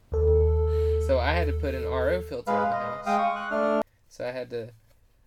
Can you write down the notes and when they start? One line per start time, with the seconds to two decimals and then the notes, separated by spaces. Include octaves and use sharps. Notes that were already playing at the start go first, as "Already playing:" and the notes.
0.12 D#2 A4
2.47 G#3 B4 F5
2.72 D#5
3.06 G#3 F5 G5 D#6
3.18 C#6
3.36 F#6
3.51 A3 D4 F6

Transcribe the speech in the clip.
So I had to put an RO filter in the house. So I had to